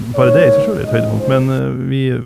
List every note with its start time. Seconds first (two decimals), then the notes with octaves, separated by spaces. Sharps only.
0.15 G#2 D#3 A#3 C#5
0.83 F2 C#3 G#3 D#4 D#5
1.17 C5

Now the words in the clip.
bare det i seg sjøl er et høydepunkt. Men uh, vi